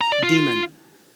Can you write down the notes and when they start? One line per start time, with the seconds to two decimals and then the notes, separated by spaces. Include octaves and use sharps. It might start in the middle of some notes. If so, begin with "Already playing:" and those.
0.01 A#5
0.12 D5
0.23 F4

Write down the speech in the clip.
demon.